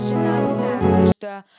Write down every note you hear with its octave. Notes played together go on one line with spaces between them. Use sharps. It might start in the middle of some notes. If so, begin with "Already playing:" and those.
Already playing: B2 G#3
E4
C#4
B3
F#2 C#3 F#3 A3 G#4